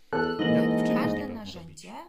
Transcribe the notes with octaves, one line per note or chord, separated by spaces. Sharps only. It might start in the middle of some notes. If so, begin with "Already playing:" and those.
E2 A4 F#6
G#2 E3 A#3 D#5 F#7